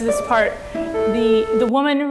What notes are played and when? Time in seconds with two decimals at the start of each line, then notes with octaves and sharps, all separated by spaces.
0.08 D5
0.75 E4
0.94 A4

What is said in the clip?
this part the, the woman